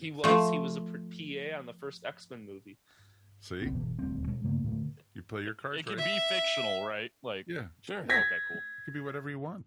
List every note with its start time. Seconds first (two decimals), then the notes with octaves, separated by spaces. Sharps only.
0.24 F3 A3
3.62 F1 B1 B3 C4
3.73 G1 B2 E3
3.99 D#1 D2 G3 C4
4.27 B2 G#3
4.43 G2 C#3 A3 A#3
4.64 A2 D3 A3
5.98 E5
8.10 G#6 A#6 B6